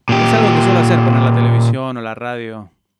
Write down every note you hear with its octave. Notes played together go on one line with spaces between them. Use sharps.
A#2 G4